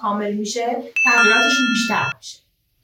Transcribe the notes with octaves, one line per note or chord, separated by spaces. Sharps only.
E7
A6
F6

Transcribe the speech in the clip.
کامل میشه تغییراتشون بیشتر میشه.